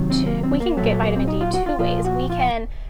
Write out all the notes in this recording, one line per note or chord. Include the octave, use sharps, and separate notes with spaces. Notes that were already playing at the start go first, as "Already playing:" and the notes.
Already playing: C3 D#3 F#3
C4
A#3
C4
A#3
A#2 F#3 A3
A3
A#3
C4
D#4
F4
F#4
F4
A#2 F3 F4
F#4
F4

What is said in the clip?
we can get vitamin D two ways. We can